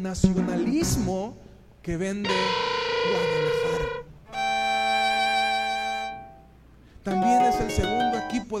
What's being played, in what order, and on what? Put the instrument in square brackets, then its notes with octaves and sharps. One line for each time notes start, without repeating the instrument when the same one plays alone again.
[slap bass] F#3
F3 A#3 B3 D4
B1 C3 F#3
[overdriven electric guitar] A#4 B4
[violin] A3 G5
[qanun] F#4
F#3
G#4
D#4
C#5
F#5
G5
B5
B5